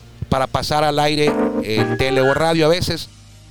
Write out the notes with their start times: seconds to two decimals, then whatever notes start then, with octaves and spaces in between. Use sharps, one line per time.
1.27 A3 B3 D4 A#4 C5
1.77 A#2 D#4 G4 G#6
2.00 G4
2.18 F6 F#6 G#6